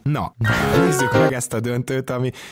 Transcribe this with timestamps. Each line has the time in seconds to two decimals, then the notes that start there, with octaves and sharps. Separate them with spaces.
0.45 A#1 F6 G6 A#6
0.60 C#2 G#4
0.73 C#4 F4 A4 B4 C#5
0.87 F#4
0.99 B4 A#5 F#6
1.14 D#3 C4 D#4 G4 A#4 C5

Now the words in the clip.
Na, nézzük meg ezt a döntőt, ami